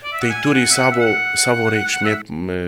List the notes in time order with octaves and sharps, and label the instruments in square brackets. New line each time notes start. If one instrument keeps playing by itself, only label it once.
[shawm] D5
E5
F#5
G#5
F#5
E5
F#5
E5
F#5
E5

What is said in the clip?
tai turi savo, savo reikšmė